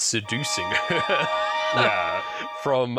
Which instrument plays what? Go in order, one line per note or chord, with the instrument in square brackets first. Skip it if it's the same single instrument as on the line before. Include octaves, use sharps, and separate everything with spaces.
[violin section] D#5 G#5 A#5 D6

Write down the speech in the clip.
seducing her Yeah. from